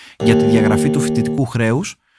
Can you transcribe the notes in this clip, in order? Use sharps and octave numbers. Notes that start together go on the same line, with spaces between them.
D#2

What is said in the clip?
για τη διαγραφή του φοιτητικού χρέους,